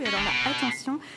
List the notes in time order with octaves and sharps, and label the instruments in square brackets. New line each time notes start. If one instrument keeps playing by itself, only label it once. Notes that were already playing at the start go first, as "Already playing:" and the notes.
[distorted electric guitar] C#4
D3
B2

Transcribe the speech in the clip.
Et alors là, attention,